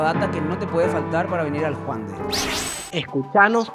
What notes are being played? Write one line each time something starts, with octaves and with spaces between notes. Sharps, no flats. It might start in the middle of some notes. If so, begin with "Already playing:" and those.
Already playing: F#2 C#3 F3 A3 A#3 A4 A#4
F#2 C#3 F3 G#3 G#4
G2 E3 G3 A3 A4
G2 E3 G3
G4
F2 D3 G3 G#3 G#4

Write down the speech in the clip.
data que no te puede faltar para venir al Juan de. Escuchanos